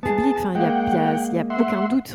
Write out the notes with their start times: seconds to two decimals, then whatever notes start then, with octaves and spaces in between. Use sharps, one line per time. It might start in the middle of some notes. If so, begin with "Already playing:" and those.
0.03 B3 G#4 A5
0.55 G#3 A#3 F#5 G5
1.50 E5 F#5 C6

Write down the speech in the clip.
public. Il y a, aucun doute.